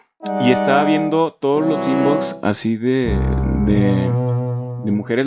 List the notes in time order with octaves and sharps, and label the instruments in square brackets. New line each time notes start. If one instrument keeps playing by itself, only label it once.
[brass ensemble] G3 G#3 D#4 D5 F#5
C2 E3 F#3 E4 C#5
[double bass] C2
B2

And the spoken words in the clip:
Y estaba viendo todos los inbox así de, de, de mujeres.